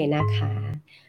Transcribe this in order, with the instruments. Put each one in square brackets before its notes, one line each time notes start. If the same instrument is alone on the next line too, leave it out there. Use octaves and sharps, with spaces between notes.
[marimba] G#2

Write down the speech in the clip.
นะคะ